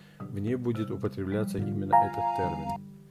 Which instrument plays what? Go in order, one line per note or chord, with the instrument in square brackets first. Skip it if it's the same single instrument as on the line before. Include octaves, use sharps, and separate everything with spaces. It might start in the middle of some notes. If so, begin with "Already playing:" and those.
[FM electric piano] F5 G#5 A#5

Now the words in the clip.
в ней будет употребляться именно этот термин.